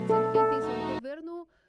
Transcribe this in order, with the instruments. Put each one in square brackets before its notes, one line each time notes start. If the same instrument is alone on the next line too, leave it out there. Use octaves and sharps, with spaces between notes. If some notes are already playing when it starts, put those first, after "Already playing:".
Already playing: [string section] B2 F#3 A3
[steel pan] A4
A4
[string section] E2 B2 A3 D#4 F#4